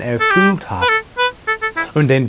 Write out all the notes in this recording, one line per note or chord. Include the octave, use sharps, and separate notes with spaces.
A4
G4
B4
A4
B4
A4
A4
E4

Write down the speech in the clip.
erfüllt hat und den